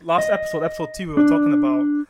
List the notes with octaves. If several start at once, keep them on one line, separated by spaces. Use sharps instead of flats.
D#5
D4